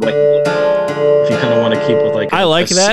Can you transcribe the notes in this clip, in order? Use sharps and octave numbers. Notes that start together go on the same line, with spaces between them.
D3
F3 G#3 D4 F4
D3
F3 G#3 D4 F4
D3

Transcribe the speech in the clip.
white, and blue. If you kind of want to keep with like a, I like that.